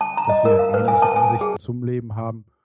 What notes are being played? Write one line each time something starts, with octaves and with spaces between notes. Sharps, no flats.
A5
A#5
D#5
A#4
F5
B4
G#5
A5
G#5
G#4